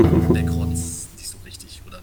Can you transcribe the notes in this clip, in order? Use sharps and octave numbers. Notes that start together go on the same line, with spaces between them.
E2 A2 D3